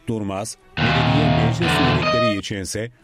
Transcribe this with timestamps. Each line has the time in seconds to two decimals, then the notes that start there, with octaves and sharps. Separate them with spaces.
0.78 D#2 A#2
1.62 E2 D3
2.03 D#5